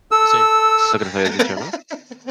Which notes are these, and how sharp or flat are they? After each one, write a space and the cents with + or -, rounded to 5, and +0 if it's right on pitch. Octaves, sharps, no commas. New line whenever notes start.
A4 +0 E6 -10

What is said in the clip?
Sí, Eso que nos habías dicho, ¿no?